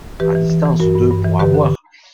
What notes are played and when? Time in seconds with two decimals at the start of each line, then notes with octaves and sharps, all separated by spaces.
0.20 E3 G4 B4
0.35 E3
0.50 E3
0.65 E3
0.80 G2 F#4 A#4
0.95 G2
1.10 G2
1.24 E3
1.39 D3 G4 B4
1.54 D3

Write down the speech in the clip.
à distance d'eux pour avoir